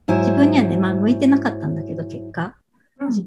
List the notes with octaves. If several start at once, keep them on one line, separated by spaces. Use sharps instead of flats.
G#2 F#3 E4 C5 C#5 G#5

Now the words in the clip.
自分にはねまあ向いてなかったんだけど結果。